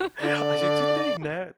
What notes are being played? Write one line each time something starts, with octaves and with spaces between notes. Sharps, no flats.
D3 D5
D3